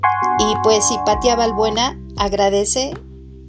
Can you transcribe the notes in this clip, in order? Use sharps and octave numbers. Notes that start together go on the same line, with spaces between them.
F#5 G#5 C6 C#6